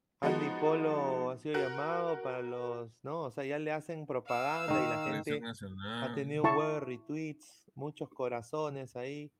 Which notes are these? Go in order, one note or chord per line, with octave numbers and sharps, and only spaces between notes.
F3 G#3 B3 D#4 F#4
F#4 A#4 F#6
F5 E6
D#3 D#4
E4 A5 C#6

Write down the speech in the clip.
Andy Polo ha sido llamado para los, ¿no? O sea, ya le hacen propaganda y la gente ha tenido un huevo de retweets, muchos corazones ahí.